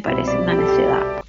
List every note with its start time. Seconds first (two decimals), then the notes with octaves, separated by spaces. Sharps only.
0.07 C2 B2 G3 C4 E4 E5
0.28 D5
0.48 G4
0.59 A4
0.68 G4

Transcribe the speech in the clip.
parece una necedad, por